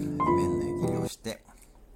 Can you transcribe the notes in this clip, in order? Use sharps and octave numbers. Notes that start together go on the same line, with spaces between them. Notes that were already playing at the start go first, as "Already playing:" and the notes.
Already playing: G1 F2 D3
C6
G1 F2 C#3 F3 B5
E2 B2 G3